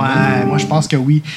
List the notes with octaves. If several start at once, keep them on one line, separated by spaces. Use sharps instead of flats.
G2 C#3 G#3 D4 G4